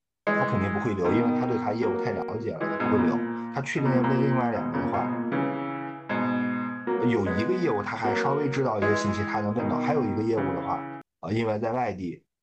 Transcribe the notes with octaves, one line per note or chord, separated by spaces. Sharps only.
E3 G#3
B2 D#3
F#3 A#3
E3 G#3
G#2 B2
A#2
B2
A#2
G#2
A#2
G#2 B2
A#2 C#3
G#2 B2
A#2
C#3 E3
G#2 B2
F#3 A#3
G#3 B3
F#3 A#3
E3 G#3
B2 D#3
C#3 E3